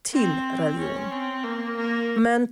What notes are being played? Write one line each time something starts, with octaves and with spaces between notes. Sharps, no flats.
C4
C#4
C4
A#3
A#3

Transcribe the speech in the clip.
till religion. Men